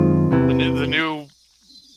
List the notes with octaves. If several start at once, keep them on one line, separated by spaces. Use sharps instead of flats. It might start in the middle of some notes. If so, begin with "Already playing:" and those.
Already playing: F#2 D#3 G#3 C4 F4
E2 C3 E3